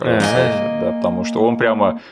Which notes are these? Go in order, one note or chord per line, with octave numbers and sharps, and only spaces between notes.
A#3 D#5 G#5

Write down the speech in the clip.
э, Сайфер, да, потому что он прямо,